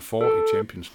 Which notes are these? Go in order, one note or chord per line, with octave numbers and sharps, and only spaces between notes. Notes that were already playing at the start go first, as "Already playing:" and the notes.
A4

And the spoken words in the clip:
Four i Champions